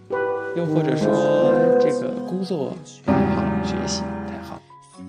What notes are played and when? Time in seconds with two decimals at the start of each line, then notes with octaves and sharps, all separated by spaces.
0.10 G4 B4
0.64 D#3
1.01 G#3 E4 F4 C5
1.42 B3 F4
3.08 E2 G#2 C#3 F#3 G3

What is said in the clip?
又或者说这个工作不太好，学习不太好，